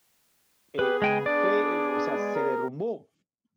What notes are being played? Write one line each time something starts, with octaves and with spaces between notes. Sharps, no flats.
B3 G4 G#4 B4
C#3 G#3 G5 G#5
D4 D5
G#3
A#4